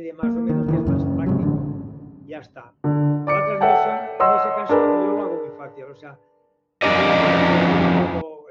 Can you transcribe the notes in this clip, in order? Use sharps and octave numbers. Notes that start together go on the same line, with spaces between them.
A#3
D#3
F1 D#3 E3
E1 F#2 C#3
G#2 C3 F#3
A1 D3
D3
D5 D6 C#7
A4 C#5 E5 F#5 G5 A5
C#5 D#5 F#5 C6 E6
D4 G#4 A#4 B4
F2 E3 C#4 A#4 D5 D#5